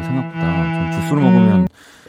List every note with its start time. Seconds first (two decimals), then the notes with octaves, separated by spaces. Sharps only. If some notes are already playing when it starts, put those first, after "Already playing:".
Already playing: E3
0.33 E3
1.16 F#3